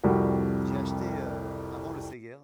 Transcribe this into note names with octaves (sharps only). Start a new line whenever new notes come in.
C2 F2 G3 F#4